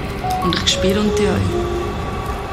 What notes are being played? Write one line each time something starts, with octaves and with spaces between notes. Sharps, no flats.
F#5
C#6
F#3
C#5
G#4
G2
F4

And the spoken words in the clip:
Und ich spüre unter euch.